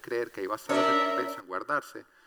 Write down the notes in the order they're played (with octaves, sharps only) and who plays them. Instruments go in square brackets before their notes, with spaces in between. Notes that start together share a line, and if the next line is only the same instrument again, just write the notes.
[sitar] C#4 D5 [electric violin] A#4 E5 [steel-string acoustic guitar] C#5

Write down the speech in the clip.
creer que ahí va a estar la recompensa en guardarse,